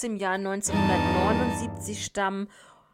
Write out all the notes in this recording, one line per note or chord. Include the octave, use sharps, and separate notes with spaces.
E2 G2 D#4 A5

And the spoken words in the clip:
dem Jahr 1979 stammen